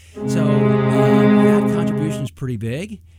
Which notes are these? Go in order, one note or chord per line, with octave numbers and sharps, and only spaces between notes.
C3 G#3